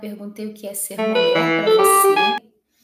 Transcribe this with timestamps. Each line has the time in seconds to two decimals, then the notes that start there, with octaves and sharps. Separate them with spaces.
0.98 A3
1.15 B4
1.35 E3
1.67 A4
1.79 G4
2.04 G4
2.16 G#5